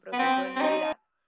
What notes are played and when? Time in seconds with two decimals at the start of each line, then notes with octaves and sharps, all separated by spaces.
0.13 B3
0.19 C4
0.56 C4
0.61 D#4